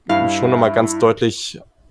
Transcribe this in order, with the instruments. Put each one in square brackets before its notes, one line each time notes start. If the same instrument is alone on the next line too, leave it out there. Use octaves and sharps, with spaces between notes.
[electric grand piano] G2 [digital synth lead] E4 [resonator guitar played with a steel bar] F5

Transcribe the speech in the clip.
schon nochmal ganz deutlich